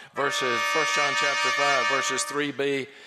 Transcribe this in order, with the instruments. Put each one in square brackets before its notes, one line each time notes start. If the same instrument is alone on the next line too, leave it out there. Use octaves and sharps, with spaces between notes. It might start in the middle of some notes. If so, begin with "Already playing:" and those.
[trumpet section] D#4 D5